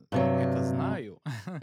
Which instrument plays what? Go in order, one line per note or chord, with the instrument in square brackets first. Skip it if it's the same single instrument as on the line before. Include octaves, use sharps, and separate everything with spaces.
[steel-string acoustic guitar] G2 C3 F#3